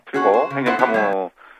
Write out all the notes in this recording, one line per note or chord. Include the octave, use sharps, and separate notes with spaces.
C#4 F#4 G#4
C5
C#3
B3 C4 E4 A4 C5 F#5
B3 G4
G3 C#5 E5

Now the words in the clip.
풀고 행정사무